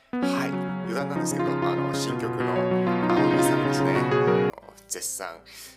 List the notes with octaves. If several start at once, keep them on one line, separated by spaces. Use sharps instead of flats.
B3
F#3 C#4
C#3
F#3
F#3
F#3
C#3
F3 D#4
C#3
F4
C#3
C#3 F4
C#3
C#3
B2
B2
B2
F#3 C#5
F#3
B2 F4
F#3 D#4
F4
C#3 D#4
F4
D#4
C#3
F4
C#3 D#4
C#3
C#3
B2 F#4
B2 G#4
F#3 A#4